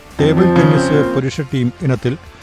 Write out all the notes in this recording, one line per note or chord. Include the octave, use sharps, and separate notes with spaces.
F2
F3
C#3
C4
A#2